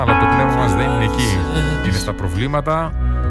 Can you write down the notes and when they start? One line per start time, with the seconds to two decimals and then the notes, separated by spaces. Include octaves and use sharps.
0.08 B3 C#4 A4 B4 G#5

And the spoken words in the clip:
αλλά το πνεύμα μας δεν είναι εκεί. Είναι στα προβλήματα